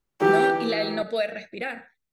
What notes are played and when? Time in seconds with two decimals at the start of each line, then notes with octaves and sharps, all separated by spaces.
0.21 E3 F#3 G4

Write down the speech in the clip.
¿no? Y la, el no poder respirar